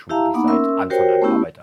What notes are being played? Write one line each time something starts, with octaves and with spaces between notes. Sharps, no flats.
E4 G4 E5 F5 A5 A#5
A#3 B3 D#4 F#5 B5 D6
C#4 A#4 E5 C6 E6
F#4 G4 A#4 C5 C#5 G5
A3 B3 C#4 E4 G4